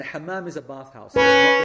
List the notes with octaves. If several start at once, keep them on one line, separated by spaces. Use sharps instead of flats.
C#4 B4